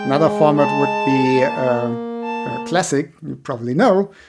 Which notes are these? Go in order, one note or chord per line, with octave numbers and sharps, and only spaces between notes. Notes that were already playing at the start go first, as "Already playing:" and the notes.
Already playing: G#3 G5
A5
A3
A#3
A5